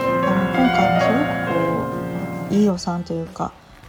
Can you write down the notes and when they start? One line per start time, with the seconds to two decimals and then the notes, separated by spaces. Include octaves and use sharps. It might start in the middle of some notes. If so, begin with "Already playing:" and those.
Already playing: A#2 C4 C5
0.08 F3
0.23 C#5
0.31 C2
0.54 F3 F5
0.64 F#5
0.75 A#2 F5
0.95 D#5
1.00 C4 C#5
1.23 A#2
1.46 C#3 C5
1.70 A#3
1.92 F3
2.16 F2
2.38 D#3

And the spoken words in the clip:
あの今回もすごくこういいお産というか